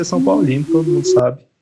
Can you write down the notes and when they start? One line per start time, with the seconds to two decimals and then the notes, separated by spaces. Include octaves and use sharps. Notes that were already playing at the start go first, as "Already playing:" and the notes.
0.14 C4
0.23 C#4
0.32 D4
0.68 E4
0.86 F4
1.04 F#4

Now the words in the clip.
é São Paulino, todo mundo sabe.